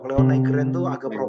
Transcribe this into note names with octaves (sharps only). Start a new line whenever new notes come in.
C3